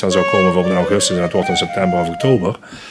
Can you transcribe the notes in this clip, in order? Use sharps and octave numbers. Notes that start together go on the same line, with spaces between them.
C#5
D5
B4
C5
C#5
D5
D#5
D#5
G5
F#5
F5
D#5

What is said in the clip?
dan zou komen, bijvoorbeeld in augustus, en het wordt in september of oktober.